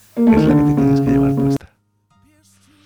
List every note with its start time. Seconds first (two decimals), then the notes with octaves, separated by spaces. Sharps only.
0.17 A#3
0.27 A3
0.37 D#3
0.47 D3
0.77 C#3
1.07 C#3
1.37 C#3